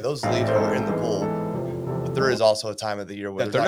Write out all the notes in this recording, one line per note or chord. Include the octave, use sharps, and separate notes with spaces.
A1 G#2 G#3 C4 F5
E5
D5
C5
A1 G#2 G#3 C4 A4
G#2 E3 G#3 B3
G#2 E3 G#3 B3 A4
F1 E2 C3 F3
F1 E2 C3 F3 A4
G#3 C4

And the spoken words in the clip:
Those leaves are in the pool. But there is also a time of the year where there's not, not.